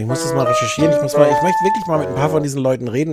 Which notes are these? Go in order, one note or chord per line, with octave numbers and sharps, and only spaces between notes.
E3
D#5
D4
D3
A5
F#2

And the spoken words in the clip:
Ich muss das mal recherchieren. Ich muss mal, ich möchte wirklich mal mit ein paar von diesen Leuten reden.